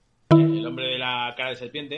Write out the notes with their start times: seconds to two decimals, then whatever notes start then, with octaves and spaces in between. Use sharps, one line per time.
0.31 D#3 E4